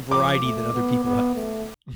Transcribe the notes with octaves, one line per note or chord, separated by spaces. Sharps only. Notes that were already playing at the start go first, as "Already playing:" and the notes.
F3 D6
A3
B3
B3
A3